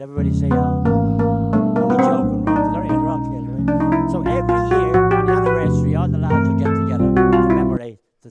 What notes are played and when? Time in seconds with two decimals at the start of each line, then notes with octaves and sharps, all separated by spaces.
0.17 E2 C#3 F3 G#3 C#4
0.51 B3
0.85 G#1 G#2 E3 A3 A#3 C#4
1.19 A#3
1.53 B2 G3 A3 B3 D4
1.76 A#3
1.90 B3
1.99 C4
2.22 A#1 A2 F#3 A3 D4
2.47 D#4
2.56 D4
2.89 B1 B2 G#3 C#4 D#4
3.58 C2 C3 F3 A3 C#4
3.68 D4
3.80 D#4
3.92 E4
4.26 B1 A#2 F#3 F4
4.49 F4
4.71 F#4
4.94 A#1 A2 F3 F#4
5.11 G4
5.28 F#4
5.46 B4
5.63 E2 C3 F3 A3 D4
6.30 G2 E3 A3 C4 A#4
6.65 A4
6.99 B1 B2 G3 C4 F4
7.17 F#4
7.33 F4
7.50 E4